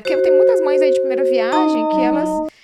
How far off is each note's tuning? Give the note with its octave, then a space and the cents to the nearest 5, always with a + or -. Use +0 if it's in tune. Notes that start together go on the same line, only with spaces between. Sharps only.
F#4 +20 C5 +25
D#4 +0 D#5 +0 A#5 -35